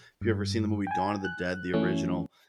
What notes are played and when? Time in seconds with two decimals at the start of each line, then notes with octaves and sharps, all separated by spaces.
0.21 G2
0.87 G5 G#5
1.25 F#6
1.73 E3 A3 C#4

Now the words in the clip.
if you've ever seen the movie Dawn of the Dead, the original,